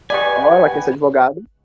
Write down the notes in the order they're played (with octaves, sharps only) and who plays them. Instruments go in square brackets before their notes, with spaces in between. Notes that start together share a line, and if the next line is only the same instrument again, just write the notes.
[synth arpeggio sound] G4 B4 B5 [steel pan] D5 D#5 C#6 [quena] F#5 [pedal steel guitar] G#5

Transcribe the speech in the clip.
Ó, ela quer ser advogada,